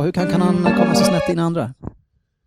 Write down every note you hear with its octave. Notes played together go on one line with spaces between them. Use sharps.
G3 D4
G3 A#3 C#4 C#5 G#5 A5
D5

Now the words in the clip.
Hur kan, kan han komma så snett in andra?